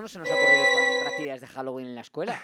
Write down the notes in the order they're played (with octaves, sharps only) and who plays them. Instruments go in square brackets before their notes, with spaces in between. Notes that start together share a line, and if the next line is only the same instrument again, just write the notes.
[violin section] C4 B4 C#5 B6